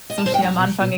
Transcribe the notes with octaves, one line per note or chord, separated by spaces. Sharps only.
D#5
A5
C5
G5
A#5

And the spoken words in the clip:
Sushi ja, am Anfang Sushi.